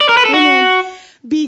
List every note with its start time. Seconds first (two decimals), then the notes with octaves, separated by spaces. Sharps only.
0.01 D5
0.09 A#4
0.17 B4
0.25 A4
0.34 F#4